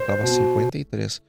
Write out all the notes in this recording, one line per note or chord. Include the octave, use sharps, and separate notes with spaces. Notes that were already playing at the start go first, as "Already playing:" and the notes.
Already playing: C5
B2